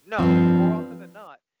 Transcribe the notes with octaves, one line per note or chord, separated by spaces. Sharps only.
G2 F3 C4